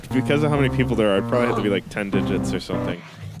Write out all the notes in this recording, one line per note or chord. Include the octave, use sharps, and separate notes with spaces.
A#2
C#2 C3
A#2
D1 B2 G3 C4
F#1 B2 D4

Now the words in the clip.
because of how many people there are, it'd probably have to be like ten digits or something,